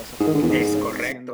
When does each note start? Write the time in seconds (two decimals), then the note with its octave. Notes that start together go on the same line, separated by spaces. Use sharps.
0.20 G#2
0.27 D#3
0.35 D3
0.42 E2
0.50 G#2